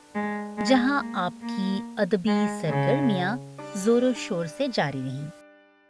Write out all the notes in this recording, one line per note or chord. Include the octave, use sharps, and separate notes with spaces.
G#3
G#3
A#3
A#3
G#3
C#3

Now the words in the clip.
جہاں آپ کی ادبی سرگرمیاں زور و شور سے جاری رہیں۔